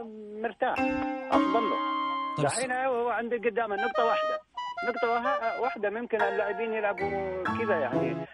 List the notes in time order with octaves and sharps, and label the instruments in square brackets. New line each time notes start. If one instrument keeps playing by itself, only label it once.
[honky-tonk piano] C4 E7 [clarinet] D4
[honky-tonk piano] C#4 D#4 [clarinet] C6
[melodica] G5
D#5
B5
F5
F5
D5
F5
F5
[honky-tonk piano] A#4 F5 A5 F6 G#6 A#6
E2 B6 C#7
A2 A5 C#6 E6 G#6
C#3 E3 E4 F4 G#4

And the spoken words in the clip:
مرتاح أفضل له. طيب الحين هو عنده قدامه نقطة واحدة. نقطة واحدة ممكن اللاعبين يلعبوا كذا يعني